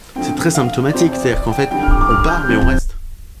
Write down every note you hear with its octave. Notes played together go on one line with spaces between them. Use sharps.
F2 D3 A3 C4 G5
F5
D5
F2 C3 F3 C5
D5
D5
G5
F2 D3 G3 G5
F6
D6
D6
F6
G6
C3 F3 C4 G6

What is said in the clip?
c'est très symptomatique, c'est-à-dire qu'en fait, on part mais on reste.